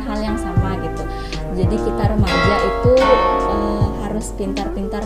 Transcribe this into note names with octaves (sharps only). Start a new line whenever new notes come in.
G4
D#3
A#2
A#3 C#4 E5 F5
F3 F#3 A3 A#3 D#4 F#4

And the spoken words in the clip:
hal yang sama gitu. Jadi kita remaja itu uh, harus pintar-pintar